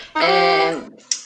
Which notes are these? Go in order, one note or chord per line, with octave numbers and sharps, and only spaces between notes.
D#4
E4
G4